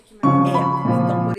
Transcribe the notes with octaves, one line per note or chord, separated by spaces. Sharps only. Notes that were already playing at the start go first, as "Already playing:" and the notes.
C#3 F3 C#6
B5
A#2 F3